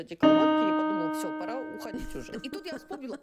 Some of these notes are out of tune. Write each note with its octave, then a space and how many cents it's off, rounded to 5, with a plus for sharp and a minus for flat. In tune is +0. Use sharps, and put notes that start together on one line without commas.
D#4 -10